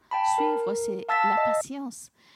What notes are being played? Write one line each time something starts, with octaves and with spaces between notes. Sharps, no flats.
G5 A5 B5
A#4
F5 A5 E6 A6 B6
D#5